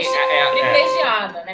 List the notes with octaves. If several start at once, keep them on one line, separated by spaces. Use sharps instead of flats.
C5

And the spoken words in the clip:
privilegi- É, é, é, privilegiada, né?